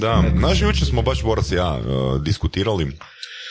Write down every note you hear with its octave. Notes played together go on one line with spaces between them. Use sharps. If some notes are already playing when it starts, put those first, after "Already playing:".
D#1 C#2 D3 F3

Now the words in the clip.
Da, neka- znaš, jučer smo baš Boras i ja uh, diskutirali